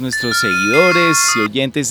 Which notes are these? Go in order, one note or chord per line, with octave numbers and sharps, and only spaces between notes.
A6
F6
D#7
C7
C#6
D#6